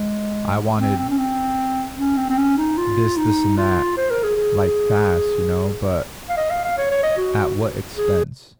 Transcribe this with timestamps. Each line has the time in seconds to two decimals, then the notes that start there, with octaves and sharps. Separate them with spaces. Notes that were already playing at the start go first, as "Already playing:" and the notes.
Already playing: G#3
0.77 C4
0.98 C4
1.10 C#4
1.18 C4
1.97 C#4
2.17 C4
2.30 C4
2.38 C#4
2.57 D#4
2.77 F4
3.17 D#4
3.57 F4
3.97 C5
4.11 A#4
4.24 G#4
4.37 G#4
6.29 F5
6.37 D#5
6.50 F5
6.64 F5
6.78 C#5
6.91 C#5
7.03 D#5
7.17 F#4
7.97 G#4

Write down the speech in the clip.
I wanted this this and that like fast, you know, but at what expense?